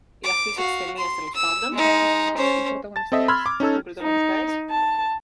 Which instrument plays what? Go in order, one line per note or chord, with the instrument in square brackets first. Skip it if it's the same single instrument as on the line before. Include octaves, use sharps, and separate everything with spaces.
[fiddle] D6
F#4 F5
C6
E6
G#3 D#4
C#4 C5
[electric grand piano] A5 A6
C4 A4 D#5 E5
B5 C6 E6 F6 G#6
D6
C#4 D#4 A4 E6
[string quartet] D#4
A5